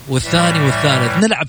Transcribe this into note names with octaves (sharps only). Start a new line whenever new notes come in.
A2 E3 G3 E5
E5